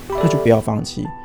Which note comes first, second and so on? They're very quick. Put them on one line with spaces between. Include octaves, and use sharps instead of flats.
G4 B5 E5 D5 A4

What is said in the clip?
那就不要放弃，